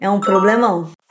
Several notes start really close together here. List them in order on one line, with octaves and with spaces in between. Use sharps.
E6 C5 A#5 D6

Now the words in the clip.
é um problemão.